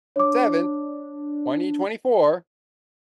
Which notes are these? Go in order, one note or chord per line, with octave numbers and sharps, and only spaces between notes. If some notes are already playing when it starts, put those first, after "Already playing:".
D4 C#5 D6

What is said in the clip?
7th, 2024,